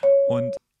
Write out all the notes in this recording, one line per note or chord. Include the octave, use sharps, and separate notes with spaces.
C#5